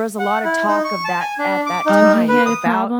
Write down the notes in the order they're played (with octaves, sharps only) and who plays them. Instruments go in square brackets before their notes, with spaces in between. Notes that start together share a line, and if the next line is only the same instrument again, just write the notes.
[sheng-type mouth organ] F#5
E4
D#4
C#6
A5
G#5
D4
D6
D#4
B4
D#6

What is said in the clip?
was a lot of talk of that at that Oh, time about